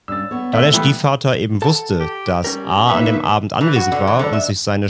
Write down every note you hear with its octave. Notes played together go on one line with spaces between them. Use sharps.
G2 C#4 E6 A6
B3 C#5
A2 D3 E5
E3 G3 B3 E5
A4 F#5 A5
G4
G3 C#4 G4 A#4
A#3 D#4 B4 E5
E3
F#4
D3
E3
D3
E5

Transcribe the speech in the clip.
Da der Stiefvater eben wusste, dass A an dem Abend anwesend war und sich seine